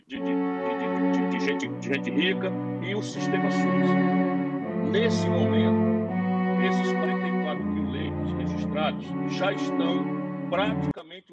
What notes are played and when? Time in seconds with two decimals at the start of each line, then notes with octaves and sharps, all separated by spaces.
0.15 F#3 C#4 F#4 A4
1.64 B2 F#3 B3 D4
3.13 D3 F#3 C#4 F#4 C#5
4.61 G#2 F3 A3
6.09 F#3 B3 F#4
7.58 F2 D3 F3 G#3
9.06 D3 F#3 C#4 F#4
10.53 F2 D3 F#3 C#4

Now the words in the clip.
de, de, de, gente, de gente rica e o sistema SUS. Nesse momento, esses 44 mil leitos registrados já estão praticamente